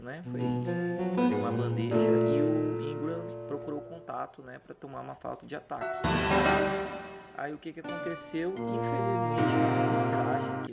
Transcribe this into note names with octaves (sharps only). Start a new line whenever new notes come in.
B2
B2
F3
F#3
B3
G#2
A#2
A#2 A3
F#4 E5
D2 G2 A#2 F3 G3 A3 A#3 E4
A#2 C#3 G3 C4 F#4 B5
G#2 G3 D#4 D5
D4 D5
A#2 A#3 C6
G#2 C3